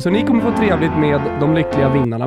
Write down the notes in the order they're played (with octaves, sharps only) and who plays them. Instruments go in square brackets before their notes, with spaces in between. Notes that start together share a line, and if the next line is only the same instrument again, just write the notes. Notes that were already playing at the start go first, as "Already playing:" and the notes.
Already playing: [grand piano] C4
[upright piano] G#2 [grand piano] D4
[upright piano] F#2 [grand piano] A3
[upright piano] F2
[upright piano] E2 [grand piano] B2
[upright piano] F2
[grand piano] A3
F4
C4
[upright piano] E2 [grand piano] A3